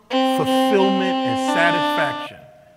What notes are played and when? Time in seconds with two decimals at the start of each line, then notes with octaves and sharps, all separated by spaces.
0.10 C4
0.45 C4
0.79 C4
1.48 D4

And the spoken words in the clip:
fulfillment and satisfaction